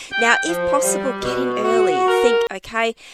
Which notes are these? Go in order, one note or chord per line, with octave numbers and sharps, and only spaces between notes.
G5
F3
G3
B2
F#4
A#4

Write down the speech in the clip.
Now, if possible, get in early. Think, okay,